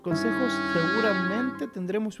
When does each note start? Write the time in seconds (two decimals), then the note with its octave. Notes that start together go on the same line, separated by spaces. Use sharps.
0.11 G2 D#3 C#4 E4